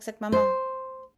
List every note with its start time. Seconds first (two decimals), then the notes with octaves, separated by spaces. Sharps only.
0.32 C5